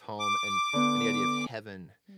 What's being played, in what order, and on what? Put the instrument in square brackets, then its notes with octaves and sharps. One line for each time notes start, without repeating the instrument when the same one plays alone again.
[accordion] D6
[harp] D3 B3